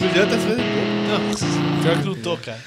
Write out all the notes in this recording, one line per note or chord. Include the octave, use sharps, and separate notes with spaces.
F#3 E4
G#3 E4
D3 F3